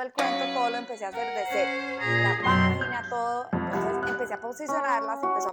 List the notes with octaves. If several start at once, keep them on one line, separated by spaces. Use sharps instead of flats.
F#3 C#4 B4 F5 G#6
A#4 F#5
C#4 C5
A#2 G#4 A#5
F#2 B2 F#3 C6
G6
F2
C2
F#6
C#4
F#4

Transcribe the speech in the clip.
el cuento, todo lo empecé a hacer de cero la página, todo. Entonces empecé a posicionarlas, empezó a